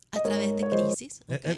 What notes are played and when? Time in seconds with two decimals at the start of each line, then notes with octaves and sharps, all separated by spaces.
0.16 D#5
0.25 G#2 A#4 C#5
0.63 C#5
0.72 F3 G#3 C5 D#5